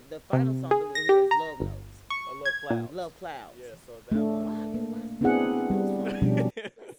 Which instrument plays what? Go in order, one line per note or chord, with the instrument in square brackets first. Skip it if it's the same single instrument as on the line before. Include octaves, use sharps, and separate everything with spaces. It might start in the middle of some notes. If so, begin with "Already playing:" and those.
[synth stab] C3
G#4
A#6
G4
A#5
G1
C#6
G#6
A#2
[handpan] A3 D4
A#3
B3 C4 D4 E4 G#4 F#5
G3
B2 F3 G3 C#4 D4